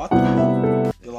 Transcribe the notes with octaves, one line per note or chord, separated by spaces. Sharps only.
C3 G3 B3 E4 F#5
E5
A4